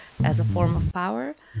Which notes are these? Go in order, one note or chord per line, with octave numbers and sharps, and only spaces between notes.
C3 G3 A#3
A2
G2
A#2 D#3
C#2 F#2 D3 E3